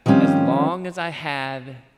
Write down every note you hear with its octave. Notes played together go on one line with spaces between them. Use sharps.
D#3 F3 G3 C4 C#4